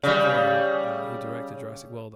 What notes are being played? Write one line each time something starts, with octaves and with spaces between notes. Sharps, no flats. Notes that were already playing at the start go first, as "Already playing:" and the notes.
C#3 G3